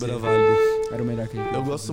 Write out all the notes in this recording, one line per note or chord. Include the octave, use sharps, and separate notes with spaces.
A4
G4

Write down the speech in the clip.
Uber era válido. Era o melhor que a gente podia Eu gosto fazer.